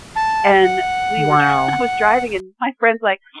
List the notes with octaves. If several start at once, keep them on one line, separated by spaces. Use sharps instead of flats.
A5
F#5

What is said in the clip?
And we wow. were, I was driving and my friend's like,